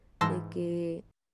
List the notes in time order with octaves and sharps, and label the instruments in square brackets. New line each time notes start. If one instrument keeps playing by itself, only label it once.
[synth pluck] G#2 E3 A5 C6 E6 A#6